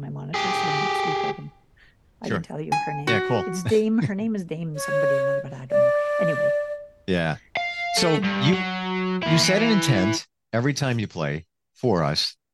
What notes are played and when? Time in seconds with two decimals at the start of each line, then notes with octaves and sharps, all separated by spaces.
0.34 G4 G#4
2.72 G#5
3.07 F#4
4.75 C#5
5.70 D5
7.57 F5
7.97 A3
8.24 G2
8.54 F#3
9.23 A#3 E4
9.42 E3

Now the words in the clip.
my monitor. So next week I can I sure. can tell you her name. Yeah, cool. It's Dame. her name is Dame somebody or another, but I don't know. Anyway. Yeah. So think... you you set an intent every time you play for us